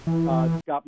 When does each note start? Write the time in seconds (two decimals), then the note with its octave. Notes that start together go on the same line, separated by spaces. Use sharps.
0.07 E3
0.30 E3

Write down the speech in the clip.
uh, got